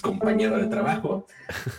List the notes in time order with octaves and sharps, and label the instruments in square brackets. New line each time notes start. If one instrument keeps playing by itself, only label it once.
[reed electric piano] A3 G#4 A4 E5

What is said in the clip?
compañero de trabajo,